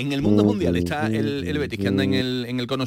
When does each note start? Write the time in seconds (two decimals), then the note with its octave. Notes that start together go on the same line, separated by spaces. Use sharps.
0.23 G#2
0.61 F2
1.00 A2
1.39 F2
1.78 G2